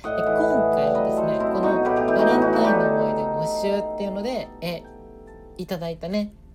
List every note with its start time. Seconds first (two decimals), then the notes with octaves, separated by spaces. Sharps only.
0.04 A2 D#5 F#5
0.26 E3
0.50 A2
0.72 G3
0.94 F#3 B4 D#5
1.17 F#3 A4 C5
1.39 B2 C4 E4
1.63 B2 D#4 F#4
1.85 A2 G4 B4
1.96 G4 B4
2.08 E3 E4 G4
2.19 D#4 F#4
2.30 A2 D#4 F#4
2.42 D#4 F#4
2.53 G3 F#4 A4
2.64 G4 B4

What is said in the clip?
え、今回はですね、このバレンタインの思い出募集っていうので、え、いただいたね、